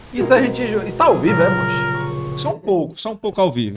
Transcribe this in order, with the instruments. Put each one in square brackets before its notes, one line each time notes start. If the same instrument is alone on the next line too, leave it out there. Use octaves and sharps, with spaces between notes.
[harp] B2 G#3 A#4
F#3 G4 G#4
[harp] F1 A#2 C#3 [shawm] A#4
[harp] C#6